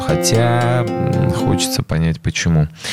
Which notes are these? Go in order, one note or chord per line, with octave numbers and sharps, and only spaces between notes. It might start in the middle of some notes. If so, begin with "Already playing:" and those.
Already playing: C4
F3
F3
F3
C4
F3
C4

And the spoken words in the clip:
Хотя хочется понять, почему.